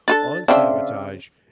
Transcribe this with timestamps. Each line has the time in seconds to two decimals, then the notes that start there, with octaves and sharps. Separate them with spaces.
0.08 D4 F4 A4 A6
0.48 C#3 C4 D4 D5 E5 F5